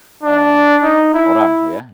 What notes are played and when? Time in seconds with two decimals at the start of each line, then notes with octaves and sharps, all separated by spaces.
0.23 D4
0.83 D#4
1.14 E4